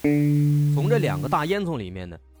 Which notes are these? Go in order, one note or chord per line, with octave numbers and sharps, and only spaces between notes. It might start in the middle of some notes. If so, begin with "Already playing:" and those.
D3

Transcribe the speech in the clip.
从这两个大烟囱里面呢，